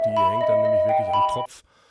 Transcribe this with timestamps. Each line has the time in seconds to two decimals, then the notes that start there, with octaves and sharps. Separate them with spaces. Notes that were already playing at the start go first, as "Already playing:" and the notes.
Already playing: E5
0.17 B5
0.41 D#5
0.65 D#5
0.89 G5
1.13 B5